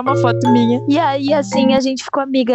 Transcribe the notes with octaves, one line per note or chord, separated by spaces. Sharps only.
A#2 F4 C#5
G#4 A5
G3
G#3 A#3 C5